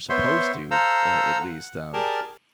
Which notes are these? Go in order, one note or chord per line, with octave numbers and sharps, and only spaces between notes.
B3 C5 C#5 E5 C6
A4 C5 F5 A#5 E6
F#5
G4 G#4 A#4 D5 A5 F6